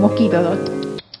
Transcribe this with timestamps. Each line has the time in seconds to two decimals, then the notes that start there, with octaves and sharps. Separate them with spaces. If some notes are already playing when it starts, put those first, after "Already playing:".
Already playing: G#2 C4 C#5
0.10 G#3 C5
0.24 A#4
0.31 D#3
0.51 C#3 F#4
0.72 C#3